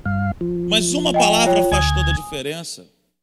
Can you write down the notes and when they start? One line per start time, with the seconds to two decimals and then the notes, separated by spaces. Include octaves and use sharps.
0.05 G2 F5
0.41 F3
1.14 D#5 G5 G#5
1.45 F4 C#5 G5
1.72 D2 G#5 D#6 G#6